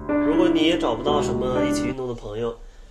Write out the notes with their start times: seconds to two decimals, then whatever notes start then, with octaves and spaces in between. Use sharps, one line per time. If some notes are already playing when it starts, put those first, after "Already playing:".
Already playing: D2 D3 G3
0.09 D4
0.33 E4
1.06 C#2 B2 G3 B3 F#4
1.55 D4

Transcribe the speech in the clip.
如果你也找不到什么一起运动的朋友，